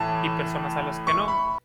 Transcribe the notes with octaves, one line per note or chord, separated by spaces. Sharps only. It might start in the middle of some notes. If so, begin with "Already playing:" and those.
Already playing: A2 E3 A5
C#6
B5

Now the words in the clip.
y personas a las que no.